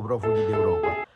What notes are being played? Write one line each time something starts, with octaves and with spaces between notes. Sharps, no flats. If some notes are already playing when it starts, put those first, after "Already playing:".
A4
A4
G#4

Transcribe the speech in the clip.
profughi d'Europa,